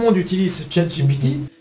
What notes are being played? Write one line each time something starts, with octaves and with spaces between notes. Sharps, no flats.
E3
C#3
C3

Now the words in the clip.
monde utilise ChatGPT,